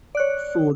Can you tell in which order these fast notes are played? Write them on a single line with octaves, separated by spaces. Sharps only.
D5 F#6 C#5